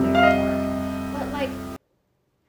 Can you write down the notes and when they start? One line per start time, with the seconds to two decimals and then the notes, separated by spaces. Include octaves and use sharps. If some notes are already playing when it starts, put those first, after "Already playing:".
Already playing: F2 C3 G3
0.15 F5
0.23 D#5